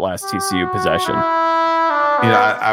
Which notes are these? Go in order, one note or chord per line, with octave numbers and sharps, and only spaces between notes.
G4
F#4
E4
D4
B3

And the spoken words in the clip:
last TCU possession? You know, I, I